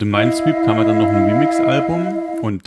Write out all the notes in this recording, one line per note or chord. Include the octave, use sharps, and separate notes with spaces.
E4 D#5 F5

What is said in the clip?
The Mindsweep kam ja dann noch ein Remix-Album und